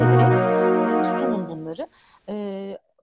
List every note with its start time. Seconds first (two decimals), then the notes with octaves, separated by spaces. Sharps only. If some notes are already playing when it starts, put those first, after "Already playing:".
Already playing: B2 A#3 D#4 F#4
0.30 F#3 A#3 D#4